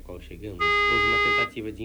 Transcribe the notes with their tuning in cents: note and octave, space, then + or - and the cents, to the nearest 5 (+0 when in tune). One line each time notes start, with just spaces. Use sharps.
G#4 -20